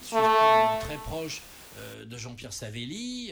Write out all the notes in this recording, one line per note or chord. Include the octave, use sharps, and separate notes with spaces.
A3